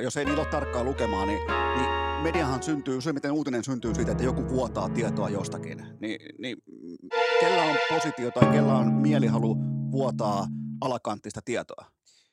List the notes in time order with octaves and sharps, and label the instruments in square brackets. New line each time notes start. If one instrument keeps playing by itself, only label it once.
[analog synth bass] D#2 [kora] C5 C#5 D#5
[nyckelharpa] A4
A#4
[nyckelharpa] C#4 A#5 [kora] F4 G#4 E5
[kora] F#4
[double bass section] F1 C#2 D#3 E3
A2 C#3 E3
[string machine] A#4 B4 F5 A5
[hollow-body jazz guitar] C#3 A3 C#4 D#4 G4 C#5